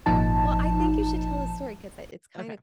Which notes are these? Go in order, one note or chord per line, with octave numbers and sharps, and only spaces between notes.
G#1 A#2 F3 D#4 A5